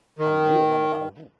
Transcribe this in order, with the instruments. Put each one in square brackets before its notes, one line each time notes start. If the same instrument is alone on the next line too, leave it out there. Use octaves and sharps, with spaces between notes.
[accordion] D#3